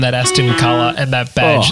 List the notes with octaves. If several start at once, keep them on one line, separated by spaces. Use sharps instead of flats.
F#4
E3